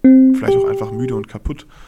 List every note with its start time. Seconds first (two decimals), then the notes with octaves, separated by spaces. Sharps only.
0.04 C4
0.48 G4